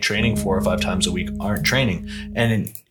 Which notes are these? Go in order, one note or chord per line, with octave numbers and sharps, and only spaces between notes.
G1 D#2 G#3